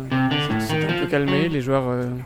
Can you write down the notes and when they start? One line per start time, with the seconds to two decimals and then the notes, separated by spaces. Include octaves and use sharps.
0.12 C3
0.31 D3
0.50 A2
0.70 D#3
0.89 F3
1.28 F#3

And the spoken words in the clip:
s'est un peu calmé. Les joueurs